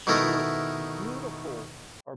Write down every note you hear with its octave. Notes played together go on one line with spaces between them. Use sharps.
B2 D#3 A3 E4 A4 A#4